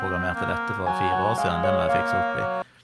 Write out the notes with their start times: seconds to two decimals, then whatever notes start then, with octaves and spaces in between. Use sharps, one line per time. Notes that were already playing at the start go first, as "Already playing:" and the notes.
Already playing: C4 F#5
0.34 A#3
0.86 F#3 G#5
1.12 F#5
1.38 G#3 F5
1.64 C#5
1.89 A#3 F5
2.41 F#3